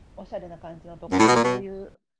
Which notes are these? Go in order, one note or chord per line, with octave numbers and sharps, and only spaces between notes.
F#2
A2
B2
A#2
B2